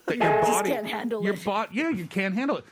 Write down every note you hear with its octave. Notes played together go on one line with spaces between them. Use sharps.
G#4 A4 D#5 E5 G#5 A5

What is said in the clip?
that your body can't handle your it. body, yeah, you can't handle it.